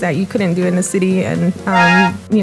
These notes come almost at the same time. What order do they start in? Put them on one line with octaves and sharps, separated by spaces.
F5 A#5 G#5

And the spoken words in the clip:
that you couldn't do in the city. And, um, you